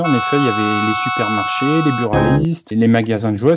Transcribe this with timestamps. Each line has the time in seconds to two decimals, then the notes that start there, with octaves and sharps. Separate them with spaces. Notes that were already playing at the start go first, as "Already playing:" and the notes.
0.04 F#5 C#6 E6
2.13 C#2 C4 D#4 G#5